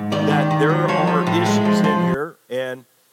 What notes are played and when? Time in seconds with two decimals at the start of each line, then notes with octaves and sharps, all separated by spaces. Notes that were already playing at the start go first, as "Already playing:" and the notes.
Already playing: G#2
0.12 D#3 D5
0.30 D#3
0.51 D#3
0.69 F#3
0.88 F3 C#5
1.07 F3
1.27 A2
1.46 G#3
1.65 F3
1.84 F3